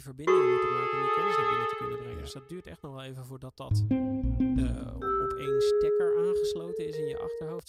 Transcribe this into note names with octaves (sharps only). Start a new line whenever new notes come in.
F#4 G#4 A4 C#6
G#2
C4
A#1
C4
A#1
G4 E6
G#4
A4
A#4